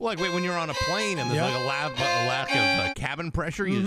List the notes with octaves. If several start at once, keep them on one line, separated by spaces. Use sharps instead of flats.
C5
C5 B5
G#5
C5
F4 C5
C#4 G5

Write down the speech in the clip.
Like wait, when you're on a plane and there's Yep. like a, lab, a lack of uh, cabin pressure, you Mm-hmm.